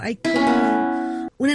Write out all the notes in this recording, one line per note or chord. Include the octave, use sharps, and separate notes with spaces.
E4
C#4
B3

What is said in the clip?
Hay como una